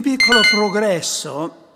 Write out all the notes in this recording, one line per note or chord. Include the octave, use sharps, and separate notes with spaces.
C7
F#6
C7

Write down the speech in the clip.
piccolo progresso